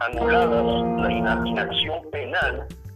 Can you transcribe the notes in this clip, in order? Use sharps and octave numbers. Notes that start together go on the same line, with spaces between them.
E2 F3 A#3 G#4 A#4 F5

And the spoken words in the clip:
anuladas la inacción penal,